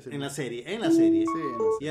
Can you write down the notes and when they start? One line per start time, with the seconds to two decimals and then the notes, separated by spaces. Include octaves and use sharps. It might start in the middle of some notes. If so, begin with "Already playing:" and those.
0.84 E4
1.27 C#6
1.60 A4